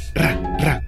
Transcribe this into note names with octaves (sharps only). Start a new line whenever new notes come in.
F2 C#3 F#3 E5
G#5
G5
F#5